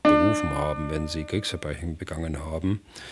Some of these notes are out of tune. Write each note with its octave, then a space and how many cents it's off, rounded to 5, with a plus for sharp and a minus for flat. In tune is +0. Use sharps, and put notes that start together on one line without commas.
D4 +30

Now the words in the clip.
berufen haben, wenn sie Kriegsverbrechen begangen haben.